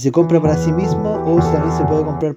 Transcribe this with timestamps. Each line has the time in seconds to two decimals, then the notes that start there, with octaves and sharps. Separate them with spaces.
0.21 E3
0.45 E2
0.52 B4
0.67 E3
0.83 A4
0.91 E2
1.14 E3 G4
1.37 E2
1.45 A4
1.61 E3
1.84 E2